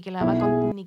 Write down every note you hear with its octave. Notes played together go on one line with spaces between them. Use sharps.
B1 B2 E4
G#4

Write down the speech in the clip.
que la, va ni